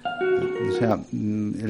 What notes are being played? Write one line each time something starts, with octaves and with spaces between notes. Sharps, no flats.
F5
F#4
F#4
A#4
F#4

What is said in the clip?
Eh, o sea, mm,